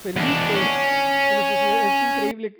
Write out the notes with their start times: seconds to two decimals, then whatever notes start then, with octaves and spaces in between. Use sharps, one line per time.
0.16 E2 D4
0.55 C#4